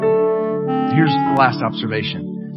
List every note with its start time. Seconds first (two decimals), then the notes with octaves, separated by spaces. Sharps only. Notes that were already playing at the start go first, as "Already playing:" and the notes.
Already playing: A3
0.66 C4
1.06 C#4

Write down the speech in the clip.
Here's the last observation.